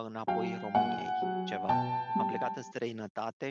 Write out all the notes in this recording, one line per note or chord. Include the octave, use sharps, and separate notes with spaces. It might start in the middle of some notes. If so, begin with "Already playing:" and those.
F#3 F5 G5
A#2 F#5 G#5
F#3
B2 G5 A5
G3